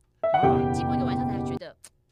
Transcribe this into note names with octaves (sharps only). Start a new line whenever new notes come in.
E5
F#5
F#1 E2 B2 G4 G5
B2